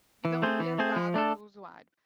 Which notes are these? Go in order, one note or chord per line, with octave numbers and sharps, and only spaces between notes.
E3
A3 C4 G#4 C5
E3
A3 C4 G#4 C5
F3
A3 D4 A4